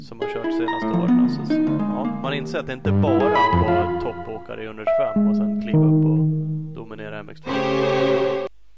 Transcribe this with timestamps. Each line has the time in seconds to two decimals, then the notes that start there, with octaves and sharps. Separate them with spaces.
0.22 G#4
0.44 E4
0.68 A#5
0.82 A2
0.93 F3
1.08 B3
1.25 D2
1.50 D#4
1.67 D2
1.79 G#3
2.05 A#3
2.24 D#2
2.85 G2
3.07 E4
3.20 G#4
3.35 B5
3.53 F2
3.68 F4
4.87 E5
5.16 G#3
5.74 D#3
7.47 C#3 A3 G4 C5 C#5